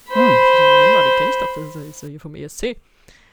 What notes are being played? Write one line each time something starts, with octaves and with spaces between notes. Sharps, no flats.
C5 B5